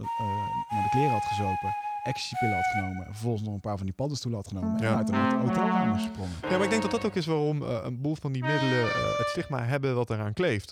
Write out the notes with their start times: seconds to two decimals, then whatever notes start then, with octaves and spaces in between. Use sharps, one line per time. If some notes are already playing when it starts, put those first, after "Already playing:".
0.05 A#5
0.70 G#5
2.35 F#5
4.62 A3
5.12 C3
5.46 F#3
6.43 G2 D3 D#4 F#4 C5 C#5 F#5 G#5
8.43 D#4
8.83 D5